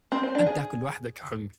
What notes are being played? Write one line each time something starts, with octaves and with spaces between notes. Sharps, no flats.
C4
C5
D4
G#4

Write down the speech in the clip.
أنت تأكل لوحدك يا حبيبي.